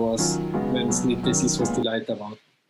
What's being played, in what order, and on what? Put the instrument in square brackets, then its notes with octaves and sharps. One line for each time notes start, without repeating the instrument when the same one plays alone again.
[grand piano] D#3 F#3 C#4 F4
C#3 G#3 B3 F#4
B2 F#3 B3
F#2 D#3 F#3
A#2 G#3 B3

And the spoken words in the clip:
Wars, wenn es nicht das ist, was die Leute erwarten.